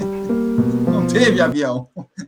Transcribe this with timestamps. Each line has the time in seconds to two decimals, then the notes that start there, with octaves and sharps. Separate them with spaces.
0.01 G3
0.29 A#3
0.58 B2
0.87 F3
1.15 A#3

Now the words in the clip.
não teve avião.